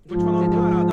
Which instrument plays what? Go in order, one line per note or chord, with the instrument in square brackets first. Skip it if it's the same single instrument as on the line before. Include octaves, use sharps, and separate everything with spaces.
[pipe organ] G#2 F3